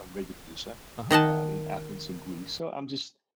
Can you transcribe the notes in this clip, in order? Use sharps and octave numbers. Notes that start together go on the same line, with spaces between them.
D#3 D#5 F#5 A5